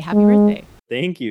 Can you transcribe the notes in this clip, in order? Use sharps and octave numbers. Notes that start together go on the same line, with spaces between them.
G#3